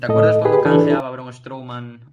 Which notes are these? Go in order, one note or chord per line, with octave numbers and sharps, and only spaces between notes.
A2 A4 D#5
G4 G#4 B4
E3 D4 A4 B4